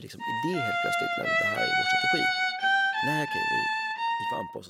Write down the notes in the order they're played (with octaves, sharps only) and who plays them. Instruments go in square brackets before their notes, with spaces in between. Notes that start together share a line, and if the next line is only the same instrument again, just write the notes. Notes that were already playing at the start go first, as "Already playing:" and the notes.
[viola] A#5
F5
E5
F#5
G5
A5
A5
A#5